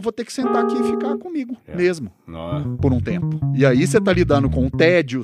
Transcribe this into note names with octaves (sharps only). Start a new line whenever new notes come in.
A#3 G4 G#4
D3
B2
F#1
F3
D#3
C#3
C#3
G3
A#1
A#2
D#2
C3